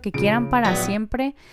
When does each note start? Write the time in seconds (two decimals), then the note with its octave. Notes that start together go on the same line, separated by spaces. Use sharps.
0.14 C#3 F3 D7
0.64 A#1 F#3 B3 E4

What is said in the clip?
que quieran para siempre